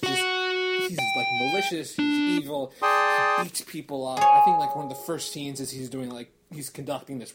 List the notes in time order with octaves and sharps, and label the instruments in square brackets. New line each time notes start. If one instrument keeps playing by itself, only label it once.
[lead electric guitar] F#4 F#5
G5
D4
[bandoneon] G#4 D5 G5 A5 C6 D#6
[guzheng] G#4 C#5